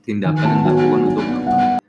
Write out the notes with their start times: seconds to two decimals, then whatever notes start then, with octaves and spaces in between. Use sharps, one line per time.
0.25 D#3 G#5
0.45 B3 A5
0.65 F#3 G#5
0.86 D#4
1.06 D4
1.26 B3
1.47 G3 F#5